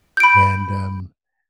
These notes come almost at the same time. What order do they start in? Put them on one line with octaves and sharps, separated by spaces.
G6 D7 B5